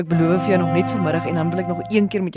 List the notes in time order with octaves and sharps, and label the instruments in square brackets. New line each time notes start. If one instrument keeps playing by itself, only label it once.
[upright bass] B1 A2 [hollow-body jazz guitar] E3 E5 [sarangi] C4 [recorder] F5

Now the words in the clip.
Ek beloof vir jou nog net vanmiddag en dan wil ek nog een keer met